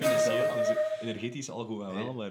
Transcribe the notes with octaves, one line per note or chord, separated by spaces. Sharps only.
D#5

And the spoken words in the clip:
Financieel, dus energetisch al goed en wel, maar...